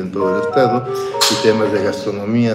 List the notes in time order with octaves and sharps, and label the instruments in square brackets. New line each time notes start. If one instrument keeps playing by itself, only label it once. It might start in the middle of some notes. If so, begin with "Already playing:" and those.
[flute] A#4 [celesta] D#5 A#5 C6
[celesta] A4 E6 [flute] F#5
[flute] G4
[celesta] G#4 A#4 A#5 [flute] C#5